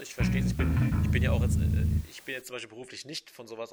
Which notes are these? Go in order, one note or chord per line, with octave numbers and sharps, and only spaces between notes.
A#1 C#3 F#3
A1 D#2 A3 C4
B2 A3 C4 D4
F1 D#2 G#2 C#3